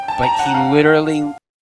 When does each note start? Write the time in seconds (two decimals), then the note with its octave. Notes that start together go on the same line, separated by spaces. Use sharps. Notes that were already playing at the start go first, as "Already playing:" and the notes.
Already playing: G5
0.08 A5
0.23 A#5
0.39 F#5
0.54 F5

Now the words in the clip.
but he literally